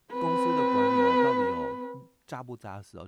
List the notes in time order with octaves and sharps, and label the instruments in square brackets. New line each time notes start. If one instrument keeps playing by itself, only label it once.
[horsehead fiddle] C4 B4